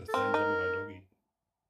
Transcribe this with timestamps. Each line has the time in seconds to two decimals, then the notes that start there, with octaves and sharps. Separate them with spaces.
0.08 A4
0.14 C4 A#4
0.34 D#4